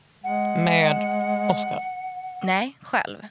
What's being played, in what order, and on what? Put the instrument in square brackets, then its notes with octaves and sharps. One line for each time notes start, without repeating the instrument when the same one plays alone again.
[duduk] G#3 [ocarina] F#5